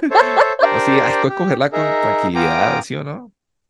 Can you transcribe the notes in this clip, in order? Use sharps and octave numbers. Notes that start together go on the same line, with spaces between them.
A4 C5 C#5 E5
D4 G4 A#4 C5 D5
G4
D#4 G#4 A#4 E5
B3 F4 G5 G#5 A#5 D6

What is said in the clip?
Así, hay que cogerla con tranquilidad, ¿sí o no?